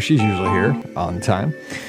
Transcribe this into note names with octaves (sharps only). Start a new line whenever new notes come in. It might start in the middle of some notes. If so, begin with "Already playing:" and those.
A4 G5 D7
A#3 A5 C6